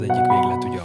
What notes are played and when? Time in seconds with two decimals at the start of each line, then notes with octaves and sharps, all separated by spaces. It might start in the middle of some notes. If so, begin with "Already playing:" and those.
Already playing: B2 F#3
0.10 F#5
0.30 B5